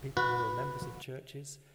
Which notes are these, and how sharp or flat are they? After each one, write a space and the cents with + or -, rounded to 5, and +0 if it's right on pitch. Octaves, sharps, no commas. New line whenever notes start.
F#4 -30 B4 +0